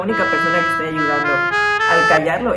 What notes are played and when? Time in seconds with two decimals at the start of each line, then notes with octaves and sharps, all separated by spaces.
0.11 E4
0.96 E4
1.24 F4
1.52 G#4
1.80 A4